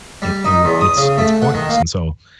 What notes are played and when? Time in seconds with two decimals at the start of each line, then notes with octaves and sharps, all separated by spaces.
0.22 G3
0.45 D#4
0.65 E2
0.81 D#6
0.97 C#3
1.18 A3
1.42 F#5
1.54 D#3
1.69 A#3